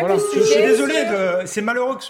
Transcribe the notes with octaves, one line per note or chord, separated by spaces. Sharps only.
G4
G#4
A4
G#4
A4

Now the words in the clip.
Je suis désolé, c'est malheureux que